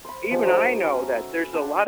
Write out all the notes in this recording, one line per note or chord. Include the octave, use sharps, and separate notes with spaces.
C5 B5
F3 G#3 G4
A3 D4 D#4 F#4
C#4 B4 F#5
E6
D4 C5 G5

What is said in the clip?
even I know that there's a lot